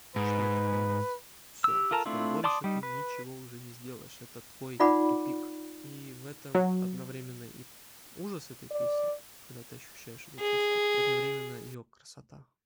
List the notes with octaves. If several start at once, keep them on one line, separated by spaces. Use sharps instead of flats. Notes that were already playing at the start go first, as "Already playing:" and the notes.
G#2 B4
G4 E6
F4 A4 A#4 A5 A#5
A3 C4 D4 E4 F4
D5 A5 C6 D6 D#6
G3 D#4
B4
D#4 F4 D5 F#5 B5 D6
F#3
D5
G#4